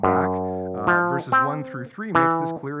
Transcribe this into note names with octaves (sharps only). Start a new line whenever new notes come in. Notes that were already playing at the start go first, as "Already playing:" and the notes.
F#2
F3
C4
E3